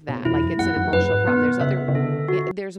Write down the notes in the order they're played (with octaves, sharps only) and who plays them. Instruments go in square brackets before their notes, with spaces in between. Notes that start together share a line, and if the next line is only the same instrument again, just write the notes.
[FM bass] B2
[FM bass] E2 [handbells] E4
[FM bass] F#2
[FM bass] F#2 [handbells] F#5
[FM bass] F#2
[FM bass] F#2 [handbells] B4
[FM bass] G#2
[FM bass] B2 [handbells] B3
[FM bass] C#3 [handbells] E5
[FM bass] C#3
[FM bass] D3 [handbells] A4
[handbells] F#4